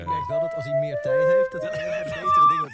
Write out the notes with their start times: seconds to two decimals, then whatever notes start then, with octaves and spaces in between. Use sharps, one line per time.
0.07 B5
0.30 E5
0.91 D5
1.06 C5
1.59 D#5
1.91 D#5
2.24 D6